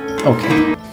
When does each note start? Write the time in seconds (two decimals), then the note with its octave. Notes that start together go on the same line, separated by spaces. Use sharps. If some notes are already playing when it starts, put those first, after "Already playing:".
Already playing: A3 C#4
0.18 G#2
0.43 E4
0.50 A#3 D#4